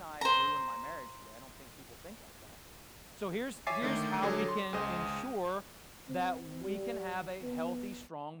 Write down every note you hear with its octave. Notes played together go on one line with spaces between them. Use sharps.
C5 A#5
C#5 E5 G#5 D6 A6 C7
D3 D#3 A3
D3 F#3 G3 G#4 A4
C6
C#2 G#4 C5 D#5 D#6
C4
G3
B3